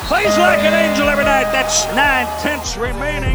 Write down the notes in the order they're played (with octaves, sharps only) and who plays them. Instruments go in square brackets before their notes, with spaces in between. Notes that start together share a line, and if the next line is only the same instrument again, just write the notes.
[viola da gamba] G#3 [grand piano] D#5
[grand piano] D5
[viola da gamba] G#3 [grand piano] D#5
[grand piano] D#5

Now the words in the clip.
Plays like an angel every night. That's nine tenths remaining.